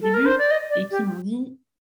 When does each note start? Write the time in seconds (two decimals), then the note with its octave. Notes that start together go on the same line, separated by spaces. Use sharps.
0.01 A4
0.14 A#4
0.25 C5
0.38 D5
0.51 D#5
0.70 D5
0.91 G4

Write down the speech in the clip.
débuts et qui m'ont dit,